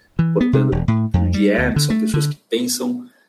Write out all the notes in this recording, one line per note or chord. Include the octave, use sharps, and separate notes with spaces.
E3
B3
C3
E1
A2
F2
G3
D2
D3
A3
D3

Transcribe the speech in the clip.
reportando o GM, são pessoas que pensam